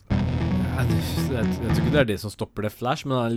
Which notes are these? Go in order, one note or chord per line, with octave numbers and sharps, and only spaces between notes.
F#1 E2 B2 G3
E3
F#3
E3
E3
F#3
E1 D2 D3 E3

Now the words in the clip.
Jeg, Jeg, jeg tror ikke det er det som stopper det Flash, men han er